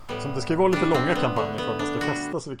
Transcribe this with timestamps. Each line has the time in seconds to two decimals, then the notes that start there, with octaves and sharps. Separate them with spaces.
0.09 A2 G3 B3
0.72 C3 G3 D4
0.94 C4
1.15 B3
1.36 D3 A3
1.58 B3
1.79 D4
2.01 D3 G3 F#4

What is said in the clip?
som det ska ju vara lite långa kampanjer för att man ska fästa sig vid